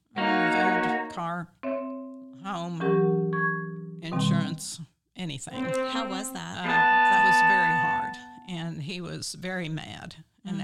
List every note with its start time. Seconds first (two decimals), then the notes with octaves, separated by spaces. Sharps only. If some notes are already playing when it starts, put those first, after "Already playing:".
0.18 A#3 D#4 F#4 C#5 F#5
1.63 C4 C#5 E5
2.80 E3 F#3 C#4 G4 A#4 F#5
3.33 C#6 G#6
4.12 B2 D#3 G3 C4
5.54 C4
6.64 B3 A5